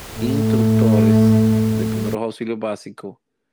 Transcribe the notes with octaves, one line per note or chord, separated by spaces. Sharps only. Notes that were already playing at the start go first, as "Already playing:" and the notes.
A2 A3